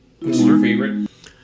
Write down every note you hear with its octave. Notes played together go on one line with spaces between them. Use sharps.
E4
B3
D#4
G#3